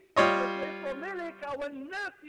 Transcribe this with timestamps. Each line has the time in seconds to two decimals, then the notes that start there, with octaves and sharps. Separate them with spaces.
0.16 G3 F4 C#5 D#5